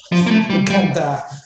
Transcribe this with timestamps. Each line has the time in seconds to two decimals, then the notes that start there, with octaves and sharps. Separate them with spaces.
0.12 F3
0.26 A#3
0.31 A3
0.50 G3
0.70 G3